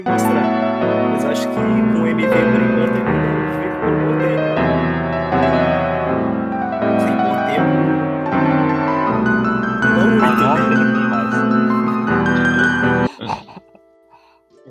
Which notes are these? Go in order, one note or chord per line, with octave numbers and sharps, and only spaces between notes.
A2 F#3 B3 F#5
A5
E5
E5
A2 F#3 B3 D#5
C2 B2 A3
C5
C2 B2 A3 B4
D#2 D#3 F#3
D#2 D#3 F#3 A4
B4
C5
D#5
D#5
E2 C3 F#3 E5
E5
E2 C3 F#3 F#5
E5
D#5
E5
A2 G3 C4
G5
F#5
E5
A2 G3 C4 D#5
E5
F#5
G5
F#2 D#3 F#3 C4
A5
F#2 D#3 F#3 C4 G5
A5
G5
A5
C6
B5
C2 B2 A3 D#6
F#6
E6
G6
C2 B2 A3 F#6
F#6
E6
D#6
E6
B2 A3 C4 G6
G6
F#6
D#6
E6
B2 A3 C4 F#6
E6
C6
D#6
E2 B2 G3 B3 F#6
G6
G6
F#6
G6
E2 B2 G3 B3